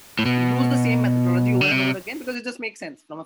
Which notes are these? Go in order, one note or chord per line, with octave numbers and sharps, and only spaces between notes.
A2
B2
D3
C3